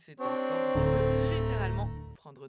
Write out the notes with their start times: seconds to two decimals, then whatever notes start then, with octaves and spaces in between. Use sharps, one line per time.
0.20 C4 D4 G4 C#5
0.75 D1 D3 A3 A#5